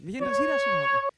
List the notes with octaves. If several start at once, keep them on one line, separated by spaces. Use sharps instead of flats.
C#5